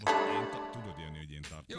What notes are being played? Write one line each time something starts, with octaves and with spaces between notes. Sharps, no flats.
G3 A3 D4